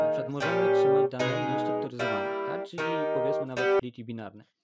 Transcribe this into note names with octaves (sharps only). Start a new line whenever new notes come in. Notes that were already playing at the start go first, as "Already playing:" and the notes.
Already playing: D#3 A#3 D#4 G#4
A#2 G3 C#4 G4
B2 G#3 D#4 G#4
G3 A#3 E4
D#3 A#3 D#4 G4
G3 B3 G4